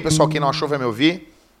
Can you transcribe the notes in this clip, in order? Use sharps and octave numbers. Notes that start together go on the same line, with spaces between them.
D#3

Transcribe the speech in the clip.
Pessoal, quem não achou vai me ouvir.